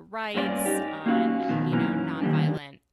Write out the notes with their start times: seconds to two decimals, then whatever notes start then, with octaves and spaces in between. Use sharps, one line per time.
0.34 G2 A#3 C#4 E4 D5
0.66 D#4 G4
1.06 A#3 C#4 F#4 F5
1.48 F2 B2 D#3
1.72 F#2 E3 A#3 C#4 A#5
2.22 D#3 F#3 G3 A#3 D4